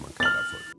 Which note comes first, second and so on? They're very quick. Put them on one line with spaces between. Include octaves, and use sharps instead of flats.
A6 F#7 F6